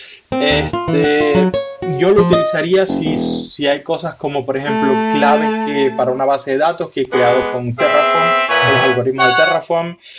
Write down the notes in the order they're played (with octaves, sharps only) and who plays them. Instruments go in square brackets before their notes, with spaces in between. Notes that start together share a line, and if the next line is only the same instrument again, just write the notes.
[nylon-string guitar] C4
D#2
F4
E3
F#5
F4
F#3
C#5
F#4
F3
D#5
[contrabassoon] F#1
E1
[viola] A3 A5
[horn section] G#3 B3 D4
B3 C4 G#4 E5
A#2 B4 C#5 E5 F#5 G#5
C#5 F#5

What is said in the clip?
Este, yo lo utilizaría si, si, hay cosas como, por ejemplo, claves que para una base de datos que he creado con Terraform, con los algoritmos de Terraform.